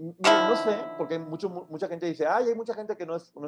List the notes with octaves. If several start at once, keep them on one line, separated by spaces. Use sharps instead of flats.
D3 D#3 F3 E4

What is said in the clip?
miren, no sé, porque mucha gente dice, ay, hay mucha gente que no es, no